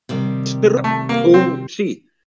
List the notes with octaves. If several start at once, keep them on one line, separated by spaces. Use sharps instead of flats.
C3 D#3 G3
A3
A#3
C4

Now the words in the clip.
ou, sí,